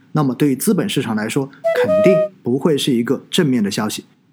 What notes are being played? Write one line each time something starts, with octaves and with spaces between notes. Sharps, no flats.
E5
B4
D#5